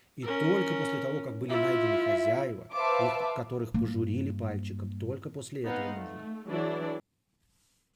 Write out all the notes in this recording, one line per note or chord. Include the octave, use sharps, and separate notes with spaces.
C#4 A#4
E4 F4 E5
B4 C5 E5 F5 A5 D6
G2 A#3
B3 C4 D#4 F5 F#5
A3
E3 F#3 D4 E4 G#4 D5